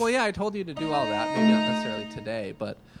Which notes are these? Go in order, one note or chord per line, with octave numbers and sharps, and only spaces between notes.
D#4 D#5 A#5
A3 E4 F4